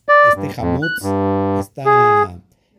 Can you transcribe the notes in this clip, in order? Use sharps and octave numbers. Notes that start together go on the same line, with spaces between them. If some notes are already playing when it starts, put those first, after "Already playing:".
D5
G2
F2
F#6
G2
G#4